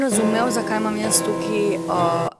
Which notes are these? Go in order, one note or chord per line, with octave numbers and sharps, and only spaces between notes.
F2 C3 E3 G#3
F2 C3 E3
F2 C3 D#3 E3